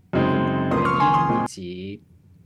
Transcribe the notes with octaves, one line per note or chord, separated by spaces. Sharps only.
F#2 C#3 G#3 C4 D#4
C#2 C#3 F3 A#3 C6 D#6
C#6 F6
G#5 C6
C6 D#6
A#2 G#3 C4